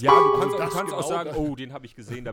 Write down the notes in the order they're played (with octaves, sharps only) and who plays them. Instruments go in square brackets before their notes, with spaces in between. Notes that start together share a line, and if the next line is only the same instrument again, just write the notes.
[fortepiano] G4 G#4 B5 C#6 D6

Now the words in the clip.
Ja, du kannst, also du kannst genau auch sagen, oh, den habe ich gesehen, da